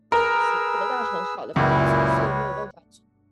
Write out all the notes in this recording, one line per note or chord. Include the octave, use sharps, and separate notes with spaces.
G#4 A#4 B4 E6
C#2 F#2 A#2 E4 B4 C#5